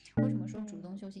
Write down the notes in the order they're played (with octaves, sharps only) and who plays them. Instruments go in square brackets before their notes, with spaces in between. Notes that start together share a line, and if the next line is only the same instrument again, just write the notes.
[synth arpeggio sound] B2 A3 D4